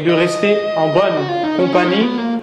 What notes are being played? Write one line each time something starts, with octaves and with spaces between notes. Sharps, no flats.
D#5
F#4
F4
D#4
C#4
D#4
C#4
B3
A#3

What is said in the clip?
de rester en bonne compagnie